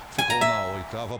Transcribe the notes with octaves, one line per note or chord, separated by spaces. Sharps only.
G#5
A#5
E5